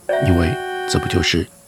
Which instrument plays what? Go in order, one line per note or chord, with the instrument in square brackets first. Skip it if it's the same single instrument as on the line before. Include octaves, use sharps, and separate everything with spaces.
[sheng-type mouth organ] F#4 G5 [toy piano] D5 E5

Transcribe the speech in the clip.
因为这不就是